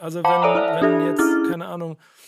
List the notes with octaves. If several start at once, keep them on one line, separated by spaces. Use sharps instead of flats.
C5 F5 F#5 A5 B5 D6
A4 C#5 D5 E5 G#5 A#5
E4 D5 E5 A5
D4 G4 A4 E5
C#4 E4 G#4 F6